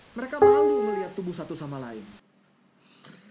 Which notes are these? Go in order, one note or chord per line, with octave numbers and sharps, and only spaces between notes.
G#4